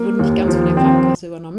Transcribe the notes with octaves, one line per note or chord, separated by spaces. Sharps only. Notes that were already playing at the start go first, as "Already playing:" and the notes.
Already playing: A#3
D#2
F3
C4